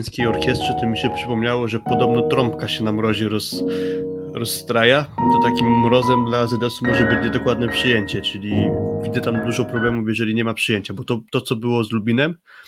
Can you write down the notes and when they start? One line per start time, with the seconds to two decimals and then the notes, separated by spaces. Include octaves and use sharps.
0.20 D#2 D#3 F#3 G#5
0.61 F#5
1.03 G#5
1.86 E2 D#3 A#3 F#5
3.52 F#2 D#3 A#3
5.18 E2 B2 F#3 A#3 A#5
5.60 A#5
6.02 B5
6.85 D#2 C#3 G#3 A#6
6.93 G#6
7.02 F#6
7.10 G#6
7.68 A#6
8.51 G#1 G#2 E3 A#3
9.35 G#6
9.76 F#6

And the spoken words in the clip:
orkiestrze, to mi się przypomniało, że podobno trąbka się na mrozie roz, rozstraja. To takim mrozem dla ZS-u może być niedokładne przyjęcie, czyli widzę tam dużo problemów, jeżeli nie ma przyjęcia, bo to, to co było z Lubinem,